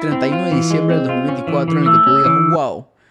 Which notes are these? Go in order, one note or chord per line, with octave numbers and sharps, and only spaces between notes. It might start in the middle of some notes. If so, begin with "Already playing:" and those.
Already playing: E4
C4
F4
E3
G#3
C4
F4
C#4
E3
E3
A3 E6
C#4
D#6
E3